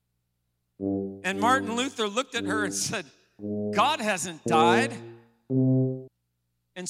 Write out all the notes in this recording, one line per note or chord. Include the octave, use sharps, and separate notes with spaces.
G2
G2
G2
G#2
A#2
C3